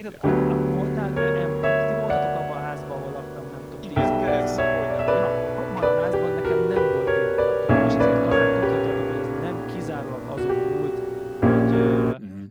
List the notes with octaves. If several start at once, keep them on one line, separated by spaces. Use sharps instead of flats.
D2 D3 F#3 B3 G4
A#4 C#5
C#5 E5
D5 F#5
B1 B2 G3 E5 G5
D5 F#5
C#5 E5
D5
E5
B4 D5
B4 D5
G4
F#4 A#4
G4 B4
A#4 C#5
B4 D5
B1 A#2 A#3 C#4 C#5 E5
B4 D5
A#4 C#5
G4 B4
F#4
G4
A#1 A#2 A#3 C#4 G4
F#4 A#4